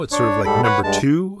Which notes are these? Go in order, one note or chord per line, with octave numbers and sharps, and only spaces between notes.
D4 C#5
G#2 G3 A4 B5
B4 C#5 F#5 B5
G2 G#3 A5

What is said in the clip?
It's sort of like number two.